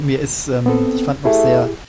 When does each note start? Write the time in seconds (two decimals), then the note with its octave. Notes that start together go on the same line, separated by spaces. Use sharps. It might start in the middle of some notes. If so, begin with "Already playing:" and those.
0.66 B3 C4 A4
1.25 A3 E4 G4 G#4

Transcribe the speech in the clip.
Mir ist, ähm, ich fand noch sehr,